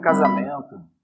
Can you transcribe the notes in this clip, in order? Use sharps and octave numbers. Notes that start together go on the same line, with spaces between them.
G3 C4 B5
B5